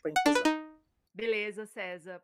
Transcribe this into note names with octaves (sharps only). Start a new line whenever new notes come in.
F#5
D4
B4
D#4